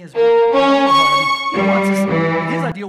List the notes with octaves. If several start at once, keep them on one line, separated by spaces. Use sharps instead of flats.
A#3
C#4
C#6
G3
E3